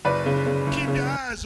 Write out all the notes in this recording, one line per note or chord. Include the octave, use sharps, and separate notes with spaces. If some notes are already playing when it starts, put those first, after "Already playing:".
F#1 B4 D5
C#3
C#3
F#1
C#3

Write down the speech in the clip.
Keep your eyes